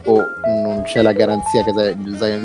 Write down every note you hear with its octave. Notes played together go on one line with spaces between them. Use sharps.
G4
F6
E5
B6
B4
G#5
A5